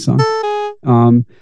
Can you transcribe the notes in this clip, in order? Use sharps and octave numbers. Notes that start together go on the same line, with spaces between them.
A4
G#4